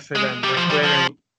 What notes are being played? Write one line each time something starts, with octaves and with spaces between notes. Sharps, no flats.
G#3
G3
F3
G3
F3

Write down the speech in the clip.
Zelanda juegan